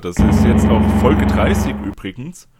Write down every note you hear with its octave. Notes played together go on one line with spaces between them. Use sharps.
C#2 F#2 G#3 A3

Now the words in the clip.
Das ist jetzt auch Folge 30 übrigens.